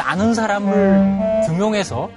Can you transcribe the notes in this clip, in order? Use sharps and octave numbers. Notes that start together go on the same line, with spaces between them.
G3
A3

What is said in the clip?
않은 사람을 등용해서